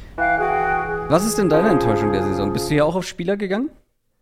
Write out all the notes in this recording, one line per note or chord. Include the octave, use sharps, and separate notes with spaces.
E3 F5 G5 F#6
F#4 G#4 G5
G#4
C#3 F3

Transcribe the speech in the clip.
Was ist denn deine Enttäuschung der Saison? Bist du hier auch auf Spieler gegangen?